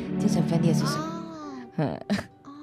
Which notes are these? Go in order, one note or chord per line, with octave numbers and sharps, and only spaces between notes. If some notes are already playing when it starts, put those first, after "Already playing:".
Already playing: D#2 D3 F#3 A3
D4
D#4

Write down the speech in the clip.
精神分裂是什么。哦，